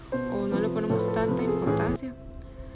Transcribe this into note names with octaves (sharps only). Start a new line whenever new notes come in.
B2 C5
C3 F3 B4
A2 F3 A4
B4
A4
C3 F3 B4
A4
G#4
A4
A2 E3 G#4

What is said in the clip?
o no le ponemos tanta importancia